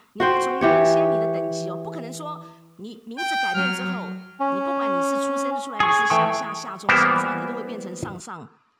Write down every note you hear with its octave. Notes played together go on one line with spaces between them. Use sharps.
F#4 C5 G5
E3 G4 C#5
G5
F#3 F6
C#4
G#4 C#6
E3 A3 G5 C#6
E3 G3 A#3 B3 A#4 C5